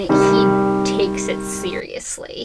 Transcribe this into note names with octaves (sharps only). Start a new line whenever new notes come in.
C3 D#3 G3